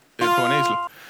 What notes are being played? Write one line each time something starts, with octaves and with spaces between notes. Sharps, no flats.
F4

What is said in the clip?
øh, på en æsel.